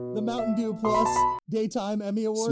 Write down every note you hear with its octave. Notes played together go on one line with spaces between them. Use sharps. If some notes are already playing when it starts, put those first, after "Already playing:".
Already playing: B2
A3 E5
B2 C6
B5
A5
B5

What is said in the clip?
The Mountain Dew Plus Daytime Emmy Awards.